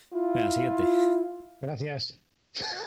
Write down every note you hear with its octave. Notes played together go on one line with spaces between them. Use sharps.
E4 F4